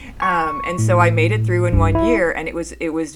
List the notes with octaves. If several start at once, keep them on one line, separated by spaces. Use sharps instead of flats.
C#6
A2
G2
E4